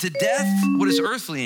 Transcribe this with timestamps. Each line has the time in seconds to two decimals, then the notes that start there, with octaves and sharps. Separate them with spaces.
0.15 C#5
0.38 G3
0.63 C#4
0.75 C#4
0.89 A#4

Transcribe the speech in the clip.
to death what is earthly